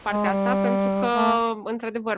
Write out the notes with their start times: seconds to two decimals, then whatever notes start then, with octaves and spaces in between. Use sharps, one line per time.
0.09 G#3
0.30 G3
1.14 A3